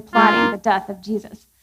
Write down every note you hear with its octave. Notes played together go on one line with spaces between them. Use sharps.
G#3 F4
A#3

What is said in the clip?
plotting the death of Jesus